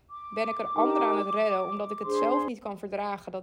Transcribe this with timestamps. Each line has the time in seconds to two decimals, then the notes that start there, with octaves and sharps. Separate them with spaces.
0.10 D6
0.74 D#4 G4 A#4
2.04 D4 G#4 C5 C6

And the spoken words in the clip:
Ben ik er anderen aan het redden omdat ik het zelf niet kan verdragen dat